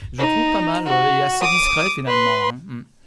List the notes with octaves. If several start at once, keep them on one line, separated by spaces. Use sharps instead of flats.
D#4
F#4
D6 D#6
B4 C6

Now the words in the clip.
Je trouve pas mal et assez discret finalement. hein.